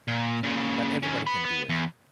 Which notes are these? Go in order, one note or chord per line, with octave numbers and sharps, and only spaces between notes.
A#2
A#2 C#3
D#2 C#4
B3 B5
B3
E2